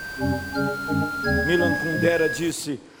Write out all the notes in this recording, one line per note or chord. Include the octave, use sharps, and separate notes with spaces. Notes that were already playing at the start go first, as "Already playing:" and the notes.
Already playing: G6
F2 C3 G3 C#4
C#3 G3 C#4 F6
G2 D#3 G#3 C#4
D#2 C#3 G3 C4 G#6
G2 G3 C#4
A#2 F3 G#3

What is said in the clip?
Milan Kundera disse: